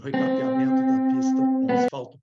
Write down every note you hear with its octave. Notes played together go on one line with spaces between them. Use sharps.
C4
B3